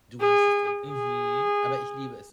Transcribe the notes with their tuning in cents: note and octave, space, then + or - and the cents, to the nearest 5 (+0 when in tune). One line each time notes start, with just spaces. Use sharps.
G#4 -30
G#4 -20